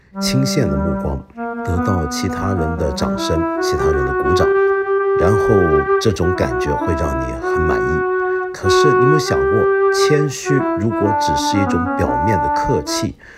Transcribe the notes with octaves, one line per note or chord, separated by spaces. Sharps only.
G3
A#3
A#3
B3
B3
B3
A#3
F#3
G3
E4
E4
F#4
G4
F#4
F#4
F#4
G4
G4
G4
G4
G4
F#4
E4
F#4
D4
E4
F#4
F#4
G4
F#4
E4
E4
D4
D4
C#4
B3
C#4
D4
E4